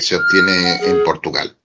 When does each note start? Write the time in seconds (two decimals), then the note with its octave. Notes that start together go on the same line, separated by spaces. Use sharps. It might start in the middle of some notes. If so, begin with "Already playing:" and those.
0.18 F6
0.63 F#5
0.81 G#4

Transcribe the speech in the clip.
se obtiene en Portugal.